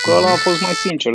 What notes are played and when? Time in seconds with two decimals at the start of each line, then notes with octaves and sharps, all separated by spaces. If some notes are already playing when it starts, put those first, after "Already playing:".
Already playing: B4
0.26 A4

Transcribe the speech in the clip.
că ăla a Mhm. fost mai sincer